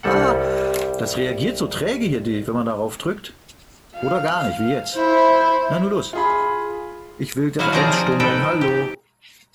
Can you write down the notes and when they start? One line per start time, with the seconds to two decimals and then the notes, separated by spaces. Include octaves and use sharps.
0.03 C2 G3 A4 F#5
3.95 F5
4.95 E4 C5
6.13 F4 G#4 B5
7.59 F#3 E4 F#4 F5 G#5
7.72 C3 F3 D#4 G#4 D5 A#5
8.20 D#4 A4 B4 G5
8.61 G4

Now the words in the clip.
Ah, Das reagiert so träge hier, die, wenn man darauf drückt. Oder gar nicht, wie jetzt. Na, nur los. Ich will doch entstummen. Hallo.